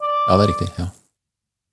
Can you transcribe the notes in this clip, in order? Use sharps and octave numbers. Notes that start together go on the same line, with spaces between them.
D5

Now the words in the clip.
ja det er riktig. ja.